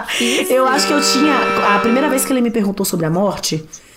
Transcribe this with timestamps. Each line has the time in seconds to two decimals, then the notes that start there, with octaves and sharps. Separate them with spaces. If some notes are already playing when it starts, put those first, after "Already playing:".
0.20 F#4
0.76 G3 A#4 E6